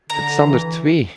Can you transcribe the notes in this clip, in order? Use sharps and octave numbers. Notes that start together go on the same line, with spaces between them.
D3 A#5
E3